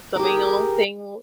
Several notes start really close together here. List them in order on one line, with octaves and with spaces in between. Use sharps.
A#4 G4 G#4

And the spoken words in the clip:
também eu não tenho,